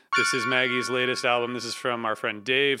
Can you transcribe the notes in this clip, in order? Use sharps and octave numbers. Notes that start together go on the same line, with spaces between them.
C#6 F6 F#6 A6 C#7 D7